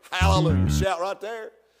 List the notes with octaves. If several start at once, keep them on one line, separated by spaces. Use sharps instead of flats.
E2
D#3
F#2
D2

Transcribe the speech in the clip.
Hallelujah. Shout right there.